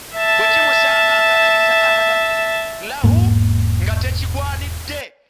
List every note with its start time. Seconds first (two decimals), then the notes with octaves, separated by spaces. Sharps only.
0.15 E5 A5
3.04 E1 G#2 A#3